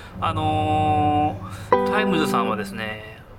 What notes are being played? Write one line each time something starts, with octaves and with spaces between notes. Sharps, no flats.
G#1 F#2
G3 B3 G4 B4